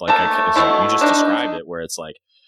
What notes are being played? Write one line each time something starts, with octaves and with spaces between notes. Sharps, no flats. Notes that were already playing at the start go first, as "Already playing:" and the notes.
A3 A#3 A5
B2 A3 E4
D4 D#4